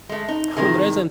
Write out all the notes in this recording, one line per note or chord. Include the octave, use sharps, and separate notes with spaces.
G#3 A3
D#4
A2 C3 D#3 G#4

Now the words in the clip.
Un reizēm